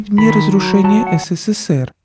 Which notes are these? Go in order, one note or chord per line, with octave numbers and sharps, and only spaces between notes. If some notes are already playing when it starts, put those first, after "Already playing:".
D#3 B5
F#3
F#3 A5
F#5